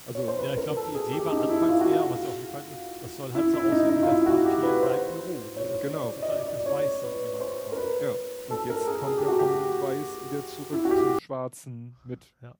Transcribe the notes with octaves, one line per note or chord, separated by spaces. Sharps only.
C#5
C5
B4
A#4
A4
G#4
G4
D#4
E4
F4
F#4
F4
E4
E4
D#4
D#4
F4
E4
F4
F#4
G4
B4
C5
C#5
D5
D#5
D5
D5
C#5
B4
C5
A#4
B4
A4
A#4
G#4
G#4
G4
F#4
G4
E4
F#4
G4